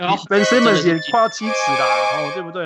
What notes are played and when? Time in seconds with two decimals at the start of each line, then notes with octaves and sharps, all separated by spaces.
0.35 C5 D#5 C#6 F#6 B6
0.91 A6
1.43 C5 D#5 G#5 C#6 D6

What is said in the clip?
Ben Simmons 也快要七尺啦，然后对不对？